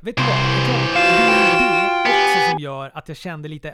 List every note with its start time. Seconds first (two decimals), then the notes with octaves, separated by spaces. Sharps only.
0.18 C2 E3 C5
0.96 F4 F#4 F5 E7
1.29 G5
2.06 B3 G4 G#5